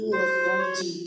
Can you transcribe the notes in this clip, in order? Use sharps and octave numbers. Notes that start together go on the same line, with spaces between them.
C5
C#5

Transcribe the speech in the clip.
he was writing